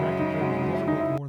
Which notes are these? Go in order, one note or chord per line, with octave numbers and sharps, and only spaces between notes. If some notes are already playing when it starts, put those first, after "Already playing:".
Already playing: F#2 C#3 G#3 E4 F#4
D#4
F#4
F#4
E4
D#4
E4